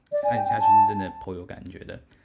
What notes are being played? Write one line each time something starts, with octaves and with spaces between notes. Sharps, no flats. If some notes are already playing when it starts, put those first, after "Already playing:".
D5
G#5
G5
G#5
A5